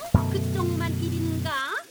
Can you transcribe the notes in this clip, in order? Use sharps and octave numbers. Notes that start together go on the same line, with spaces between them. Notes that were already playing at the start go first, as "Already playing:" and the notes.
F#2 B2 D3 A3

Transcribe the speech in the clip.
그쪽만 입인가?